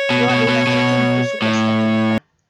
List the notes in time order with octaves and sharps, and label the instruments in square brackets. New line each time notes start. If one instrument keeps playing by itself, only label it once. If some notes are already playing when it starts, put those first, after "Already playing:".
Already playing: [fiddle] C#5
[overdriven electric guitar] B2
B2
B2
B2
[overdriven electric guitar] A2 [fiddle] C#5